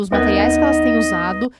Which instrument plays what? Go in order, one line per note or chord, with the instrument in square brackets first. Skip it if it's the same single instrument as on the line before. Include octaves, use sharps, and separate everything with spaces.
[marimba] D#2 A#4 [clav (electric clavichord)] B3 [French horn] D#4 [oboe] D#5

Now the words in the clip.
os materiais que elas têm usado.